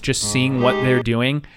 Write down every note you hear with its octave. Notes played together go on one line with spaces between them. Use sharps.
G#2
G#3 D#4 G4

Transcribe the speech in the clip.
just seeing what they're doing.